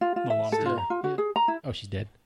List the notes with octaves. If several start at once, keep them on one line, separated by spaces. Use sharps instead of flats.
F4
F4
E5
A4
F4
A#5
F4
F#4
G#4
A#5
E4